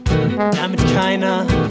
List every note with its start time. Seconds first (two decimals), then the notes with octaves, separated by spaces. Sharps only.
0.23 A3 B3
0.38 G#3
0.53 A3 B3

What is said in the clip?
damit keiner